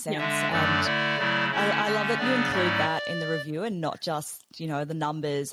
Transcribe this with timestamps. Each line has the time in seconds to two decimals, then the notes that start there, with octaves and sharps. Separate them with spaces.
0.18 D3 G#3 D4 E5
0.51 F#2 D3 F#3 A3 D4 D5
0.84 D3 A3 E4 D5
1.18 C#3 F#3 A3 E4
1.51 D3 A3 C#4 E4
1.84 D3 A3 C#4
2.18 C#3 F#3 B3 D4 D5
2.51 G#2 F#3 A3 C#4 E4 D5